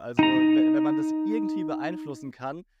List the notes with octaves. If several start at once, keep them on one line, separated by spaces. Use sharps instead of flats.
D#4 A#5